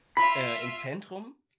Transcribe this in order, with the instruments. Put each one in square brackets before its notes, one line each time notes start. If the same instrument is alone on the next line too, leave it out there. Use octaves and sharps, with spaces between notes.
[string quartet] F4 E5 [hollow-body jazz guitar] B5